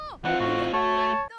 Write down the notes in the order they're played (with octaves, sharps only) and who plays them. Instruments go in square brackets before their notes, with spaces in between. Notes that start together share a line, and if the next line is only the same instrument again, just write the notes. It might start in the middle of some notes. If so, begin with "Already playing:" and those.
[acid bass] E3 [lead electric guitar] C4 D#4 [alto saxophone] F4 [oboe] F#5
[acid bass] A2 [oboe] F#4
[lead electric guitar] A3 [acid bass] F#4 [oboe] C#5 [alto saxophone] A5